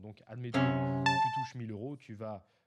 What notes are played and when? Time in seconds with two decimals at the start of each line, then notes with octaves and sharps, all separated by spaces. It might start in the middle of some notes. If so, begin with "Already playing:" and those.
0.54 F#2 C3 C#4
1.06 A5